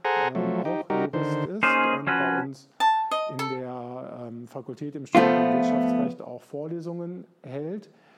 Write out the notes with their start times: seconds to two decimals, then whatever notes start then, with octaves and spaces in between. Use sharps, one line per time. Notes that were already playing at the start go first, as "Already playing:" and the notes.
0.05 G#4 A4 C5 F#5 G#5 A#5
0.35 F3 F#3 A3
0.65 D#4 G4
0.90 G3 D#4 F#4 G4 A#4
1.13 D3 D#3 C5
1.63 A#3 C#4 D#4 G#4 C5
2.07 F3 C#4 F#4 B4
2.80 A5
3.11 D#5
3.39 A4
5.15 F3 A3 B3 F4